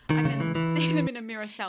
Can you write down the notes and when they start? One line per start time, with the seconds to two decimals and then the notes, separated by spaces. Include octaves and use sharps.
0.10 D#3
0.25 C#3
0.40 E3
0.55 E3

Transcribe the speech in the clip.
I can see them in a mirror selfie.